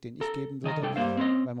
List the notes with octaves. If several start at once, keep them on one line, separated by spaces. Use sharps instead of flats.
A4 A#5
D#3 D#5 A5 A#5
C2 D4 A4 G5
G2 G3 A#3 C5 F5
C4 C#4 B4 D#5